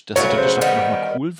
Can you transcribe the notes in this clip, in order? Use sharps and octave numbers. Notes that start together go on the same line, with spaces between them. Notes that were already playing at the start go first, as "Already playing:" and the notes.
C#3 F#3 A3 C#5
C5
D#3 G3 B3